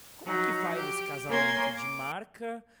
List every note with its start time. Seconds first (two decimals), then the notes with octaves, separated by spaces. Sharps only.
0.23 F3 F#3 D#4
0.75 G4
1.28 A#3 A#4 C#5 G#5 C6 G#6
1.76 D6